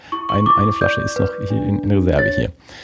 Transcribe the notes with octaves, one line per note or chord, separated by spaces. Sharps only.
E4 C#6
C#6
E4 D6
D5 G6
B4
D4
D4
C#5 A6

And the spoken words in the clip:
ein, eine Flasche ist noch in, in Reserve hier.